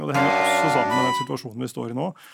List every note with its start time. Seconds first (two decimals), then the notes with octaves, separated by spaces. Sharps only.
0.14 F#2 D4 F5
0.90 B5